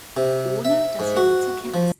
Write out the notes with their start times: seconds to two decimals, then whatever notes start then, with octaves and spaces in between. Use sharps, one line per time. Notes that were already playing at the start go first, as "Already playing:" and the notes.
0.17 C3
0.65 E5
1.00 G#2
1.17 F#4
1.74 F3